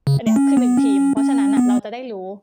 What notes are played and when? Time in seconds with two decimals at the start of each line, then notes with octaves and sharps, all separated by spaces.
0.07 C#3
0.27 A3
0.36 C#4
0.57 B3
0.77 C#4
1.17 C#4
1.57 B3